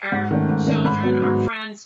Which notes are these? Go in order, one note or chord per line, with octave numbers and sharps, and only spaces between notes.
G#2 F#5
D#3 A3 C#4
G#2
D#3 A3 C#4
G#2 B5
F#3 B3
G#2